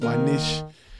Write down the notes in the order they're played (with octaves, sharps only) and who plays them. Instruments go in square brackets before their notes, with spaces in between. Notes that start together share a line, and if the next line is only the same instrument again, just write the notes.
[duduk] D#3 [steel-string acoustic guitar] A#3 A#4 G#5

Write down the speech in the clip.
my niche